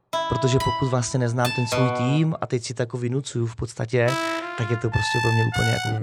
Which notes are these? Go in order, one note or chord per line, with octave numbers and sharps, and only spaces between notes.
E4
B5
A5
B2
E4
F4
A5
F#5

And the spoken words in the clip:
Protože pokud vlastně neznám ten svůj tým a teď si to jako vynucuju v podstatě, tak je to prostě pro mě úplně jako, Mm.